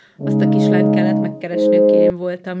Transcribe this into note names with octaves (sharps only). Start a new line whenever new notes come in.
C#3 G#3 D#4
G#3 D#4 G#4 C5